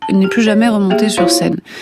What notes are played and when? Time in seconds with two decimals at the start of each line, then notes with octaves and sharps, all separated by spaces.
0.02 A5
0.24 G4
0.47 C#5
0.90 A#3 G4 G#4 E5 G5
1.17 E4 F4 C5 C#5 F5 C6